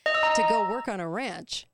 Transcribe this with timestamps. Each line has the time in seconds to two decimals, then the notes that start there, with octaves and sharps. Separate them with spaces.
0.06 D#5
0.15 E6
0.23 A#5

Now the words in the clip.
to go work on a ranch.